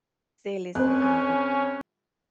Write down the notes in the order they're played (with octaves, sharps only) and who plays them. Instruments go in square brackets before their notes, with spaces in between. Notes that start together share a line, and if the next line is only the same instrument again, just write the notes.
[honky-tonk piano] F2 [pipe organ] C#4 [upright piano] C5 F#6